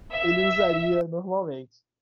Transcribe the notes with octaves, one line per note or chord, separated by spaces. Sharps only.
E5